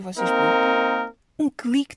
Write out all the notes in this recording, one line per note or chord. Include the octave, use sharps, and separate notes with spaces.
A#3 C4 D#4 A#4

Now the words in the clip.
vocês perguntam: um clique